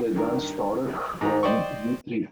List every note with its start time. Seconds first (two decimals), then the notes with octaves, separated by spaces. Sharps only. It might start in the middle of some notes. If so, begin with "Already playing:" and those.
0.16 G2 D#3 A#4
1.21 G#2 D#3 A#5
1.43 C5 D5 D#5 G5 C#6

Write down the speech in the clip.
da je dan storek, um, jutri